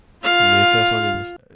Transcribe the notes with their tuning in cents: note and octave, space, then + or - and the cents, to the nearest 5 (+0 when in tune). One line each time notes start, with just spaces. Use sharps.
F4 +0 F5 +10